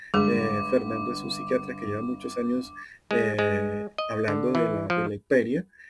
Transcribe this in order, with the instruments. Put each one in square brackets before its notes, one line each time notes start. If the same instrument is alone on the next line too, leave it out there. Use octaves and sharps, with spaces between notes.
[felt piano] G1 [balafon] G#3 G#4 [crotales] D6
[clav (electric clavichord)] G#3
G#3
D#5
D3
E3
F3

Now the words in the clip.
Eh, Fernando es un psiquiatra que lleva muchos años hablando de la, de la hiperia